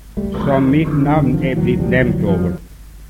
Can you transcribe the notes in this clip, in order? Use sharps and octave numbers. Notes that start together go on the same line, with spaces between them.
C#2 G3 A3
C3 F3 G3
F2 D#3
F1 D3 E3
F1
C3 D#3 F3
D2 E3 F#3
C3 F3 G3
D2 E3 F#3
G1 F3 G3